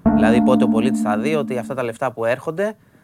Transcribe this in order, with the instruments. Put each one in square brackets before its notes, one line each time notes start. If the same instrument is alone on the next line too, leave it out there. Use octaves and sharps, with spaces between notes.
[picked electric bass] A3 A#3 D4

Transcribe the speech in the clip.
Δηλαδή πότε ο πολίτης θα δει ότι αυτά τα λεφτά που έρχονται